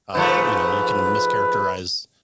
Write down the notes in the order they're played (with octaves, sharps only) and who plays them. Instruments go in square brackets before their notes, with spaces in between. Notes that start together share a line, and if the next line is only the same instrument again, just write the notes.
[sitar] G#2 F3 A3 [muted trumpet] B4